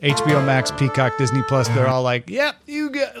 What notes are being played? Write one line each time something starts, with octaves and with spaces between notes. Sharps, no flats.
A3 F4
F3
E4
D4
A4
A#4
A#2 A4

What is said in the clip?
HBO Max, yeah. Peacock, Disney Plus. They're all like, "Yep, you get.